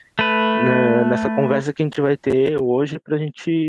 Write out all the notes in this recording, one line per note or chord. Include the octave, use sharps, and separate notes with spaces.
A3 B4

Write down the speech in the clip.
na, nessa conversa que a gente vai ter hoje para a gente